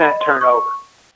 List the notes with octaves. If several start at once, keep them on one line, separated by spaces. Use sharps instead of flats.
B5
D#5
C6
D#6
C#6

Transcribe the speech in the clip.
turnover.